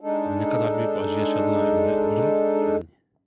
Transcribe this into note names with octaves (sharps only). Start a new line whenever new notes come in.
G#3 D4 D#4 A4